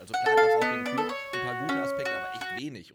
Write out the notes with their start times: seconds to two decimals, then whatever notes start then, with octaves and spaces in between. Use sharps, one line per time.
0.14 F#5
0.26 A4
0.37 F5
0.61 B3 D#5
0.86 D5
0.98 A4
1.09 C#5
1.33 F#4
1.69 C#4
2.05 F#4
2.41 F#4